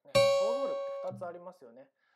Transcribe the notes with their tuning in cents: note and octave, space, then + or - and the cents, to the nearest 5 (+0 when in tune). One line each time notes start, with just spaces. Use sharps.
C#5 +0 G5 +0